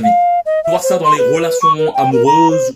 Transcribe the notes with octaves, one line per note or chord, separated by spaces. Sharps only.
F5
D#5
E5
C5
C6
B4
C#6
A#4
G5
A#4
A#5
C5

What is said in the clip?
vie voir ça dans les relations amoureuses